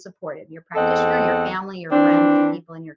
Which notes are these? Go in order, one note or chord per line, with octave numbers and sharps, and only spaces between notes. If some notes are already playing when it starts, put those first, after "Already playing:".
E2 C4 A4 D#5 F#5
E3 C4 D4